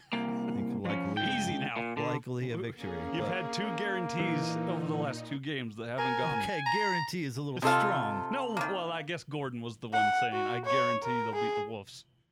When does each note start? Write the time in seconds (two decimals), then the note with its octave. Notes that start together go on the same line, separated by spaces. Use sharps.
0.13 C2 A#3
0.85 F3 C#4
1.17 C#2 G5
1.76 A#2
1.97 D3
2.77 A#3 C#4 G#4
4.20 A#2 E3 D#4
5.98 A#4 G#5
6.66 A#5
7.62 C3 G#3 F4 A4
8.57 D#3 A#3
9.93 F#5
10.32 F#4
10.65 C#5
11.03 A#4
11.35 G#4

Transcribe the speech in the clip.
I think likely easy now. Likely a victory. You've but, had two guarantees over the last two games that haven't gone. Okay, guarantee is a little strong. no, well, I guess Gordon was the one saying, "I guarantee they'll beat the Wolves